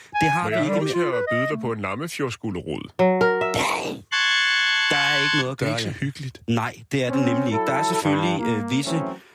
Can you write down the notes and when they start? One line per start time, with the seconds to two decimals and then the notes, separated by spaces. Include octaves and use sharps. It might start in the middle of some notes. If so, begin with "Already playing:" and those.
0.15 G#5
0.52 E5
0.67 G3
0.81 G4
0.94 F4
1.12 B4
1.27 D#5
1.52 A3
2.99 F#3
3.21 A#4
3.41 E5
4.12 A5 C6 C#6 F#6 G#6
7.09 C4 C#4
7.52 F#3 E4 A4
8.02 G2
8.39 A#3
8.84 E3 F#3 A3 C4 C#4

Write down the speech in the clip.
Det har Må vi jeg ikke lov mere. til at byde dig på en lammefjordsgulerod? Der er ikke noget at Det er gøre. ikke så hyggeligt. Nej, det er det nemlig ikke. Der er selvfølgelig øh, visse